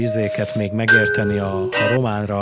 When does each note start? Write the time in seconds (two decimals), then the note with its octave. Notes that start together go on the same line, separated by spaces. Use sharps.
0.01 D#5
0.88 G#4 F#6 G6
1.50 F#4
1.72 C4 D#4 B4 D5